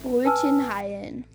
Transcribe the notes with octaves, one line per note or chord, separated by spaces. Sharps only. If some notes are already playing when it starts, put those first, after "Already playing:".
B4 G#5 A5 E6 F6